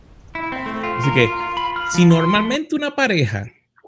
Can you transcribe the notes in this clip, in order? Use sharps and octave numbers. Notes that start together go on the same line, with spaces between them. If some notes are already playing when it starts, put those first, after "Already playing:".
E4
C4
A3
F4
A#4
F4
F4
B5
F6
F3
C6
A3